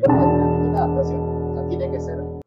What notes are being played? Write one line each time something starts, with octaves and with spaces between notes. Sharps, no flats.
E1 B2 D4 A5